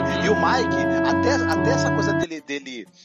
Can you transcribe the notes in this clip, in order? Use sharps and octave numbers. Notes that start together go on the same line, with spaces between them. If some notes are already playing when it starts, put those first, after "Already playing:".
Already playing: F2 C#3 F#3 E4
F2
C#3 F#3
F#2
D3 F#3